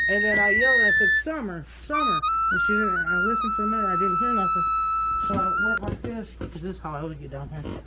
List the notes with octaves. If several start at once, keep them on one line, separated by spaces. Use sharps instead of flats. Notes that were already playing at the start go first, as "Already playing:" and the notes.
Already playing: A#6
B6
A#6
A6
D6
D#6
D#6
E6
F#6
F6
E6
F#6
F6
E6
D#6
E6
E6
F6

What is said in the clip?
And then I yelled and I said, Summer, Summer. And she didn't, I listened for a minute, I didn't hear nothing. So I went like this, because this is how I always get down here.